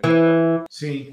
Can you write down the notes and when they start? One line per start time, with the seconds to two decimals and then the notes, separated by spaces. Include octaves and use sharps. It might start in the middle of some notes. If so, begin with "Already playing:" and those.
0.04 E3